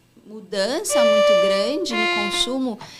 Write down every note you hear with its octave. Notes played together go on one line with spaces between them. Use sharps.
D5
F4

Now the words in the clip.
mudança muito grande no consumo.